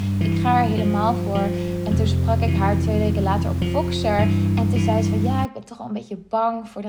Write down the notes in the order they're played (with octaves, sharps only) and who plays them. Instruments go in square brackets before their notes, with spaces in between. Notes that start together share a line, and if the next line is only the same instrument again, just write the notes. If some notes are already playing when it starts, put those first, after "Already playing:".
Already playing: [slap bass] G2
E3
F3
F3
F2 C3
E3
F3
G2 E3
E3